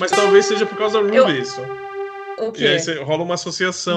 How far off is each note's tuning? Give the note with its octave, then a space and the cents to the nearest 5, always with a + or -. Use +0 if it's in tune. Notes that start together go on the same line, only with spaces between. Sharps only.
G4 +15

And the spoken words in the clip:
Mas talvez seja por causa da Ruby, eu... isso. O quê? E aí rola uma associação.